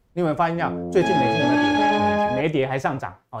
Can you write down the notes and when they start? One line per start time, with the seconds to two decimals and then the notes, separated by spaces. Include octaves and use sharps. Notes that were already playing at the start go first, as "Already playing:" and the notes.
0.58 F2
1.01 A2 G#5
1.38 D4
1.76 G#3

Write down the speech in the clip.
你有没有发现到最近美金有没有跌？没有跌，没跌还上涨哦。